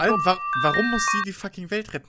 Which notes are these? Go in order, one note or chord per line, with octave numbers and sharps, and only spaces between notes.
D6
G6
A#6
C#6